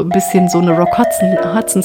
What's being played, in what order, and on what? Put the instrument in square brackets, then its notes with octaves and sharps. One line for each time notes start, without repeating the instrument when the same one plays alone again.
[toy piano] F5 G5
F#5
F5 G5
F#5 G#5
E5 F#5
D#5 F5
D5 E5
D5 E5
E5
C#4 F4 A#4 C#5 D#5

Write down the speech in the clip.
ein bisschen so eine Rock Hudson, Hudson